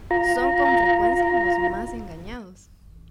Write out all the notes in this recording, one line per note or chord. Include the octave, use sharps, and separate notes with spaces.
F4 A#5